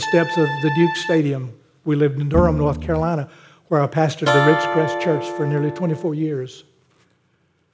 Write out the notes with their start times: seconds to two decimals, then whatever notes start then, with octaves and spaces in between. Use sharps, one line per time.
0.02 A5
2.34 D#2 D4
4.26 F4 A4 D5